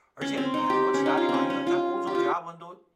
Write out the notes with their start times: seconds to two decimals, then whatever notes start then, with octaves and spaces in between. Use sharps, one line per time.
0.21 C#4
0.37 C4
0.54 D#4
0.70 G4
0.94 C#4
1.06 D#4
1.17 F4
1.29 C4
1.34 C#4
1.50 C#4
1.67 F4
2.07 G4
2.15 F4